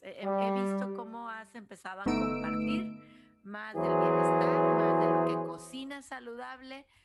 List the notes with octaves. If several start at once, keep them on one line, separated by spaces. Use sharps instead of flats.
G3
G1 A3 B3 D#4 E6 D7
E2 E3 F#3 G#4 C5